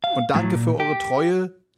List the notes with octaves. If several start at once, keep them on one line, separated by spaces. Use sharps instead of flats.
F5
A2 F#3
A#2
G4